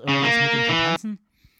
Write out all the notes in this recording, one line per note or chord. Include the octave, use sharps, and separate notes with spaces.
C#3
A#3
E3